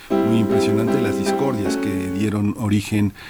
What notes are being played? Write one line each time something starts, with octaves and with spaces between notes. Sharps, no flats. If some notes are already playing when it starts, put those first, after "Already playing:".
G3 C4 E4 G4
G3 C4 E4 G4
G3 C4 E4 G4
G3 C4 E4 G4
A3 C#4 F#4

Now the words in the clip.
muy impresionante las discordias que dieron origen